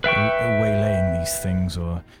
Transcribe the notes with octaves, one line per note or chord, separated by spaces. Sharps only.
B4 E5 G5 C#6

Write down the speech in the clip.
waylaying these things, or